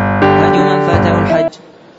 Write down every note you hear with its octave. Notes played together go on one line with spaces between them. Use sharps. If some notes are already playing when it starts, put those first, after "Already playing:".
Already playing: G1
D3 G4
D3
G1
E4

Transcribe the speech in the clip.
هدي من فاته الحج.